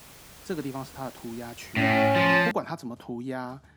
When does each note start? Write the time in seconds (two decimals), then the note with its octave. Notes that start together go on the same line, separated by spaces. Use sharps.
1.77 A2 C#4
2.16 F3